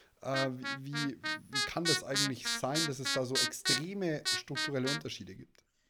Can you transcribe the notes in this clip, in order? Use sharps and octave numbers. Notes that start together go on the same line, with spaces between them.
D#4
C#4
A#3
D#4
G#4
F#4
G#3
A#3
A#3
C#4
D#4
F#4
F#4
D#4
A#3